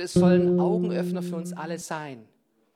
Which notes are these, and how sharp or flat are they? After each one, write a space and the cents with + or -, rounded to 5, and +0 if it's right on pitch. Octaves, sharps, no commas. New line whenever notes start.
F3 +30